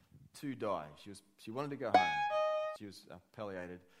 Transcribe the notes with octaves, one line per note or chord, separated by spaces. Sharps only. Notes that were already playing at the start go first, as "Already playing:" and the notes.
F#5 G#5
D#5